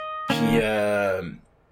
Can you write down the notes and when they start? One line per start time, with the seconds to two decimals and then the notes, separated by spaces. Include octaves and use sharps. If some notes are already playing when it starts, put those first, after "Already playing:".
Already playing: D#5
0.30 D#3 A#3 C#4